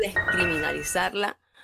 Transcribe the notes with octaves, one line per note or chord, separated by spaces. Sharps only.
A#6
F#6
E7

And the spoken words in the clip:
descriminalizarla.